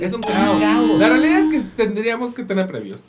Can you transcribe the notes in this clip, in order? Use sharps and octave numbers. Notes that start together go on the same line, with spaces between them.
D#4 G#5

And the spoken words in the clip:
Es, un, caos. La realidad es que tendríamos que tener previos.